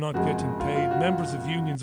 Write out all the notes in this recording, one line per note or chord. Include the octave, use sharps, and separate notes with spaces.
F#1 F2 F3 G#3 F#4
F4
F4
F#4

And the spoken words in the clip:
not getting paid. Members of unions